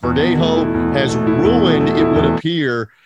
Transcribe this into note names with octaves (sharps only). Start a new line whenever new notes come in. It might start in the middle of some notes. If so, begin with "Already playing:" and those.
E2
B2
A3
E4
E2
B2
A3
E4
E2
B2
A3
E4
E2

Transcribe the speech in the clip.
Verdejo has ruined, it would appear,